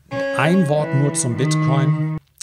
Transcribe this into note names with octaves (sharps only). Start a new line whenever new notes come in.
C#4
E3
D#3